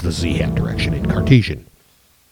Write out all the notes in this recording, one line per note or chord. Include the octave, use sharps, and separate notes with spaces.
F#1 C2 E3 A3
F1 A#1 E2 A2 D3 E3
B1 F2 D#3 E3 F#3 A3